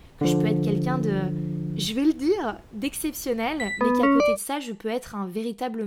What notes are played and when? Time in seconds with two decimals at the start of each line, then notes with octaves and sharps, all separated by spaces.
0.21 D3 F3
3.60 B6
3.81 B3
4.03 C#4
4.20 D5